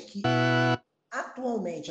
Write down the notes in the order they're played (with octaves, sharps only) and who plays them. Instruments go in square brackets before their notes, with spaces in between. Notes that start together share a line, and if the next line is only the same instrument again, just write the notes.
[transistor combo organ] B2 E4 F#5